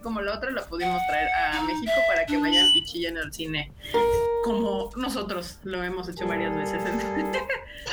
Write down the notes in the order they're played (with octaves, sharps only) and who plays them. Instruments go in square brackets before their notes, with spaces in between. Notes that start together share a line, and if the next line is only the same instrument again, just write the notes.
[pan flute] F#5
D#4
E5
D4
[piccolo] F#7
[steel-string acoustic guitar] A#4
[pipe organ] G3 A#3 G#4 A4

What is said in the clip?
como la otra, lo pudimos traer a México para que vayan y chillen al cine como nosotros lo hemos hecho varias veces.